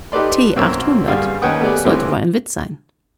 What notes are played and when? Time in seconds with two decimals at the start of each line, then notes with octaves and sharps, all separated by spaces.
0.12 D#4 G4 A4 B4 D5 C6
0.56 B1 F#2 A#3 C4 C#5 E6
1.07 G2 D3 G3 G#4 F5
1.42 D#2 C#4 B4 F#5 G5 D#6
1.61 A3 B3 G4 G#4 D5
1.85 A2 E3 C4 C#4 G4